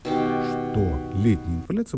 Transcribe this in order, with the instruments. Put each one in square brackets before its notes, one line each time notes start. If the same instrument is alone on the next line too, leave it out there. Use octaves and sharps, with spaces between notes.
[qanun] B2 D#3 G4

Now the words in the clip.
что летняя инфляция